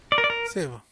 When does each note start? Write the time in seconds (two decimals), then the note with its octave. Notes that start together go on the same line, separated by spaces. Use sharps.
0.12 D5
0.18 A#4
0.24 D5
0.30 A#4